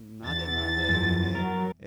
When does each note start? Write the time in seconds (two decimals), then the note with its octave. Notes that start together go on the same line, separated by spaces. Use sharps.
0.24 E2 A6
0.89 F#2 F3
1.35 F#3 A#4